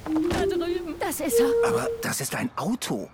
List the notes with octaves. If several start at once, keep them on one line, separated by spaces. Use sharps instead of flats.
D#4
F4
G4
F4
A#4